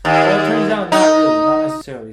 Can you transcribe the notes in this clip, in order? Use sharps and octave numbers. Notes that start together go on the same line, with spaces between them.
D#2
D#4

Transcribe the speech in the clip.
Well, it turns out not really, not necessarily.